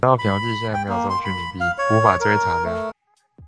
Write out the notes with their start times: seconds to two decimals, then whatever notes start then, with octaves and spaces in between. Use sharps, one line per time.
0.19 B5
0.74 G5
0.89 A#3
1.10 C6
1.25 B5
1.60 F5
1.78 C#5
2.20 A#4
2.65 A3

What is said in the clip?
然后嫖妓现在没有收虚拟币，无法追查的。